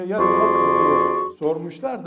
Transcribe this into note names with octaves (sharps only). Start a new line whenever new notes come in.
F2 F#4 G#4 D5 C6 C#6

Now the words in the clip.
yel fakr diye sormuşlar